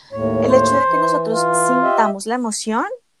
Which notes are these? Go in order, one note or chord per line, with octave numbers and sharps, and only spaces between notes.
D#2 A2 C#5
C5
E3
F4
G4 D#5 E5